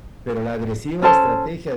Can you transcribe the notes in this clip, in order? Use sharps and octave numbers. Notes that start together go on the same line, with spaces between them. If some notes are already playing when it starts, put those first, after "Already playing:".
C#4 A4 C5 A5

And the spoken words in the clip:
pero la agresiva estrategia